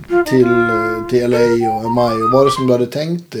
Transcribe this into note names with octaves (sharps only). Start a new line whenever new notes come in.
F4
D#4
F4
A4
A#4
G5
A#5
C6
D6
D#6
D6
D6
C6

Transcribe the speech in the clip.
till, till LA och MI? Och var det som du hade tänkt det?